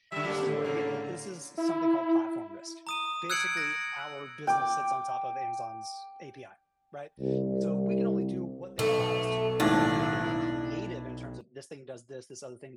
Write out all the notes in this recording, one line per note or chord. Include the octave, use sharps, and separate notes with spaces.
D3 G3 E5
F#2 A#3 D4
A2 D3
C#3 A#3
E4
A#5 D#6 D#7
E6 F#6 G#6 C#7 D7 F#7
A#6
G5 D6
C2
B1 A3
G#1 D#2 A2 D4
E4